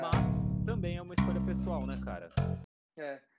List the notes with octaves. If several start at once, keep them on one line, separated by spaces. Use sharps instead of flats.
D1 B1
C2
F1